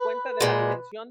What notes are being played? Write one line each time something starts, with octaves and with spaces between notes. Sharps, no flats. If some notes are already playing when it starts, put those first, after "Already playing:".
Already playing: B4
A#2 G#3